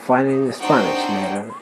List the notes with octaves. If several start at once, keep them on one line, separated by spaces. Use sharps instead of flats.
C4 D4 D#4 F#4 C5 G5